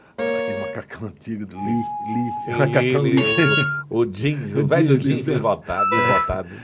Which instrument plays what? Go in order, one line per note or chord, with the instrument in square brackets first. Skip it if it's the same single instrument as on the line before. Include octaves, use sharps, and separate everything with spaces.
[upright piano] A#3 [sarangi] C#5
[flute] G#5
[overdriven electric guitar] C#5
[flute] F6
[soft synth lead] E6
[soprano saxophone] B4